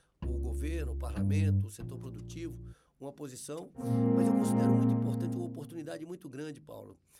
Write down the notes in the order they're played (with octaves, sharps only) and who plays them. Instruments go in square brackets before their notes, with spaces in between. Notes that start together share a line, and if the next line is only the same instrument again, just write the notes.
[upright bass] C#2
G2
A#1
[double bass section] A#2 G#3 A#3 C4